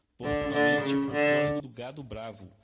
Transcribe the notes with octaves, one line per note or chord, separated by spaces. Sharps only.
D3
D3
C#3
D3